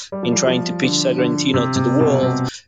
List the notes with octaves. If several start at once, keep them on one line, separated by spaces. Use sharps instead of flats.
G3
F3
G3
F3
D3
D3
C3
C3
B2
C3